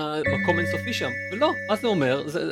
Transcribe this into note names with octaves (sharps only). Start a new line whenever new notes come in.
G2 C#5 A6 B6 C#7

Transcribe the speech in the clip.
מקום אינסופי שם ולא מה זה אומר